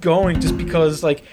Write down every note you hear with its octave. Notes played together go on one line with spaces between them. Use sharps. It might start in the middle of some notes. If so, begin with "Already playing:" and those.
E3
C4
F4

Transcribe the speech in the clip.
going just because like